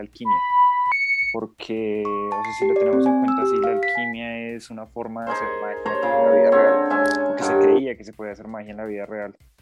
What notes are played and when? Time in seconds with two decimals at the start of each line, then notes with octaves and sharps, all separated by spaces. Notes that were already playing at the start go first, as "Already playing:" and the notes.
0.25 B5
0.92 C#7
2.05 C#6
2.32 A5
2.45 C7
2.62 G4
2.76 D5
2.93 C4
3.06 G#5
3.28 E6
3.42 G4
3.64 F5
3.83 B6
3.95 G#5
5.27 D#4 G#4 A#4 C5
5.86 C5 C#5 A#5
6.03 A#2 C#3
6.52 D3 C4 C#5
6.90 G#3 C#4 E5 G#5
7.41 G2 D3 D#3